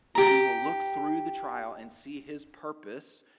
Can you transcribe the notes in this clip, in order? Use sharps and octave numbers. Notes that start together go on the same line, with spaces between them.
G4 A#5